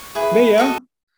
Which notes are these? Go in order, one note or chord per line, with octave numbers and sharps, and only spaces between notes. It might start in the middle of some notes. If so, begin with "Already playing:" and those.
Already playing: C#6
E4 G#4 B4
F#4 A4 D#5